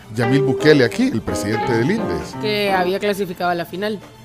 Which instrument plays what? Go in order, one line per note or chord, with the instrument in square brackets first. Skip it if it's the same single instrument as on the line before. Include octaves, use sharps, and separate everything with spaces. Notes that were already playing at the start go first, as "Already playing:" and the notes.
[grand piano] G3 [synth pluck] G4
[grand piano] B3 D#4 G#4 C5
G3
B3 D#4 G#4 C5
[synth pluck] G#4
[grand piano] C3 [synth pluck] A4
[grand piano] F3 A3 D4 G4
C3
F3 A3 D4 G4